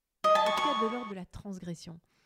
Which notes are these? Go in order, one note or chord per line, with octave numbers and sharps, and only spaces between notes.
D#5
A5
C#6
C#6